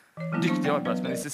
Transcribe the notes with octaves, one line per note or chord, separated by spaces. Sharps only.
E3 C#5
E3 F#3 G#3 A#3 B3 E4
F#3 B3 D4 C5 A5 C#6
C#4 D5 F#5 G5
F#3 B3 B4 D#5
A#4 D5 D#5